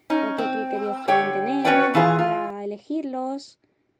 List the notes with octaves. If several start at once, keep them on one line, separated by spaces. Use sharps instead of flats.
C#4 D#4
C4
D3 G4 C#5 G5
C#4 F#4 B4 C#5 D5 G5
A#2 E3 F4 G#4
F4